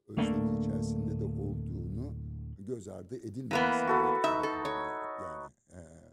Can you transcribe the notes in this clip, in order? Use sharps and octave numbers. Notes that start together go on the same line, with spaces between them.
D1 A3 A#3 D4
E3 A#3 B3 B4 A#5
F#4 A4 B5
D#4 E5
A4
C#5